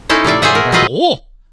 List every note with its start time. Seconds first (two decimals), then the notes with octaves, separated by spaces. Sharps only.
0.09 C#4 D#4 E4 A4 C5
0.24 C3 F4 D5 E5
0.42 G#4 C5 C#5 E5 F#5
0.55 A#4
0.72 B2 F#3 C4 F4 B4 D#5